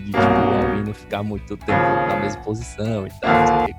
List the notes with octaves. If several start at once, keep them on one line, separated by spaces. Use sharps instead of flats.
C2 B2 F#3 A#3
D#2 C#3 F3
D#2 D3 F3 A#3